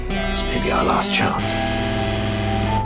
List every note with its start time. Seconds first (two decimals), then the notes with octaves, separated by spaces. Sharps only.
0.10 G3
1.38 G#2 E4